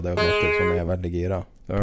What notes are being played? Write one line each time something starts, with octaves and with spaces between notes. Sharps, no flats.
G#3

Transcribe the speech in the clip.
Det er jo et marked som er veldig gira Ja.